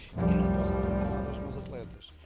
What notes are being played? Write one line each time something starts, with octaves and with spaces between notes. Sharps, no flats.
F1 C2 F#2 A2 F3 G3